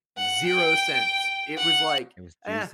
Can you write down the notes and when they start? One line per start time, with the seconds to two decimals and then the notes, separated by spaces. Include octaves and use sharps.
0.18 F#5
0.45 G5
1.57 F#5